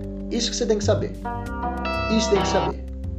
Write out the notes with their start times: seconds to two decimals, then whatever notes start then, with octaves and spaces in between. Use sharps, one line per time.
1.25 A#3
1.62 E3 A#3
1.85 E5
2.35 E3 F#3 G3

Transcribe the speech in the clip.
Isso que você tem que saber. Isso tem que saber.